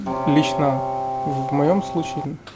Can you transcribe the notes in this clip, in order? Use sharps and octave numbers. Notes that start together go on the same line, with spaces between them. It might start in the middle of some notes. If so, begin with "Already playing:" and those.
C3 C#4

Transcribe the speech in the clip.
лично в моем случае,